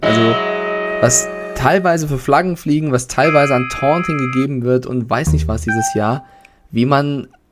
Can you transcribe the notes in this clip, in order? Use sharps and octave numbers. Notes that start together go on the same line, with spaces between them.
F#3 G#3 E4 D#5
D#6 E6 G#6 C7 D7 D#7
D#2
G5